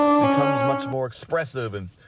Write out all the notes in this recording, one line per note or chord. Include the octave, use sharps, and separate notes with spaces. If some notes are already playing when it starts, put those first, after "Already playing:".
Already playing: D4
C#4